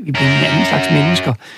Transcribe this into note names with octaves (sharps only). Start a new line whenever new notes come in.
F#2 A#4